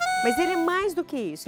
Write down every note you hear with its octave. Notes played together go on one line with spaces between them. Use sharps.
F5
F#5
F#5